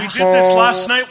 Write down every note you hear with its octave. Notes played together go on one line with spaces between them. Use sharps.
F#3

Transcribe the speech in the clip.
We did this last night.